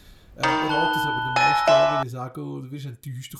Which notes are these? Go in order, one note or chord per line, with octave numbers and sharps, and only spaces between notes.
D#3 B5 D#6
A5 F#6 G7
G#5 E6 A6 A#6
E5 G#5 C6 D6